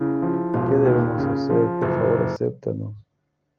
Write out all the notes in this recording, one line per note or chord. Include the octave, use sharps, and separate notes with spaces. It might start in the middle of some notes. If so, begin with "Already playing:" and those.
Already playing: C#3 E4
F3
E1 F4
D#2
C#3
F3
F#1 A4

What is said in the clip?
¿Qué debemos hacer? Por favor, acéptanos.